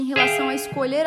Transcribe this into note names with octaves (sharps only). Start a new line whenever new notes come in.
G#4 E5 F5 G5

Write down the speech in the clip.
em relação a escolher